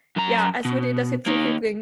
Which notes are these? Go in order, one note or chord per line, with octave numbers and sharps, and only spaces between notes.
F#2 A#5
B2
A#3 D#4